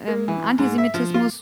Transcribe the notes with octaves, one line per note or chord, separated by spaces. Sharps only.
A#3
E3
G#2
E5
F3
F4